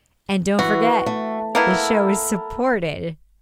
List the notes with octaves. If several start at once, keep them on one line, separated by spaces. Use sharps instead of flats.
E3 F#4
A3
A#3 B3 E4 A4 A#4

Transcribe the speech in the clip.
And don't forget, this show is supported